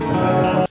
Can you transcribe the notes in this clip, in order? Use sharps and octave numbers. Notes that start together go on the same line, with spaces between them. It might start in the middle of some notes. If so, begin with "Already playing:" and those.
Already playing: F#2 D#3 A3
F#3
F#3